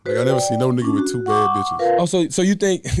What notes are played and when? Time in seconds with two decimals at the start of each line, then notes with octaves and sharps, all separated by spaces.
0.06 F#4 B4 C5
0.29 D5 G5
0.82 C#4 D4
0.98 F#4
1.26 F#5 C#6 D6
1.79 F4 A#4 B4 F5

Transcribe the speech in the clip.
Like I never seen no nigga with two bad bitches. Oh, so so you think